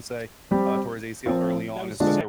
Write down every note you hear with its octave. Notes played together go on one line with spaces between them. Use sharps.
G3 C4 G4
F3 C4 F4
D3 G#3 D4 F4